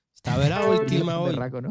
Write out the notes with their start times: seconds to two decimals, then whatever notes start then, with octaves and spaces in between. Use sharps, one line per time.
0.56 A3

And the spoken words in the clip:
Está bravo el clima hoy.